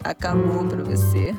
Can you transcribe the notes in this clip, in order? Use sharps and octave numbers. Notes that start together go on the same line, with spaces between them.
A2 F3 F#3
G2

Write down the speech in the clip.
Acabou pra você.